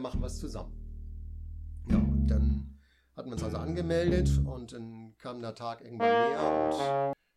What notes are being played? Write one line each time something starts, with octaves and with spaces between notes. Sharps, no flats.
D#1
C#2 A#3
E2 D3
C#2
A#3
D#2
C#3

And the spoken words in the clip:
machen wir es zusammen. Ja, und dann hatten wir uns also angemeldet und dann kam der Tag irgendwann näher und